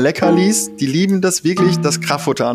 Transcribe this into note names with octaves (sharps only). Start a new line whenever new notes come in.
G#3 D#4 E4 A#4 G#5
E3 A#3 F4